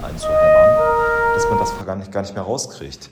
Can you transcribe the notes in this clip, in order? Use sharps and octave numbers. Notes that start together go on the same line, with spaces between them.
D#5
A#4